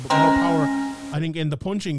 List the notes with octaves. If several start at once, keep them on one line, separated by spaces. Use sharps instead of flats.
G#3 C4 C#4 A#4